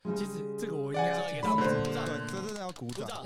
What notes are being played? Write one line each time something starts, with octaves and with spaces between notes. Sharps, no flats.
C#3 G3 G#3
D5 F#5 G#5
A3 C#5 B5
A#2 D3 A3 C5